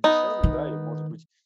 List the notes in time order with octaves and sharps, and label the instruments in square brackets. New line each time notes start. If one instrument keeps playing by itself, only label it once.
[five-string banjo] B3 D#4
[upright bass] D#3